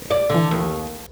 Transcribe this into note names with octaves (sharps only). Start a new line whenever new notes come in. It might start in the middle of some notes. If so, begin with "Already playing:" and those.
D5
D3
D#2